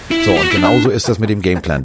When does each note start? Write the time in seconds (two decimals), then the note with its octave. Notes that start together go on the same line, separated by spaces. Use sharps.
0.11 E4
0.36 G4
0.43 F#4
0.50 E4
0.58 D4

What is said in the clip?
So, und genauso ist das mit dem Gameplan.